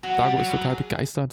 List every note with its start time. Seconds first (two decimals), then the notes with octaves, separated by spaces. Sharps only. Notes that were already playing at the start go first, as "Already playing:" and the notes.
0.03 F#3 F#4
0.20 G3
0.37 F#3
0.49 G3
0.53 F#3
0.70 G#4